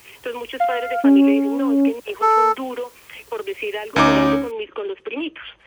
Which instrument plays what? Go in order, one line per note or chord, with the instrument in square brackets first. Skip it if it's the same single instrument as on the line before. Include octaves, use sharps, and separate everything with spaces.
[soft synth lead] F5
C#4
[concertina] A4
[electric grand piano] D2 D#4 D6 [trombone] C#4